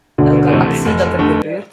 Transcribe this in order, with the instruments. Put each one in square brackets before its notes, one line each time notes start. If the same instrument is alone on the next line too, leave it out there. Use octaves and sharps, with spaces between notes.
[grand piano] D2 [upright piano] B2 D3
[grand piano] C3 E3 A3
F1
D3 A3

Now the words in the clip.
elke actie dat er imagery, ja. gebeurt.